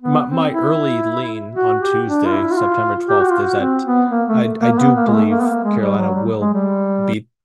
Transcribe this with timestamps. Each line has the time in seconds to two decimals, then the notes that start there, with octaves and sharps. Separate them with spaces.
0.02 B3
0.28 C4
0.53 E4
1.55 F#4
1.81 G4
2.07 D4
2.26 F4
2.32 E4
2.52 F#4
2.57 F4
3.09 G4
3.20 F#4
3.31 F4
3.43 F#4
3.60 C4
3.85 B3
4.11 A#3
4.28 A3
4.62 A#3
4.72 A#3
4.79 B3
4.96 A#3
5.07 G#3
5.13 A3
5.31 A#3
5.41 B3
5.47 A#3
5.64 G#3
5.81 G3
5.98 F#3
6.15 G3
6.41 G#3
6.53 G3